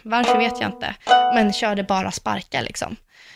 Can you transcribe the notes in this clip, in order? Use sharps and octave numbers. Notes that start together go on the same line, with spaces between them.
A#3 B3
A3 B3 F#5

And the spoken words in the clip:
Varför vet jag inte, men körde bara sparkar liksom.